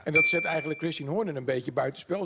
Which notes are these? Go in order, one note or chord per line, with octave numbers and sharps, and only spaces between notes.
D7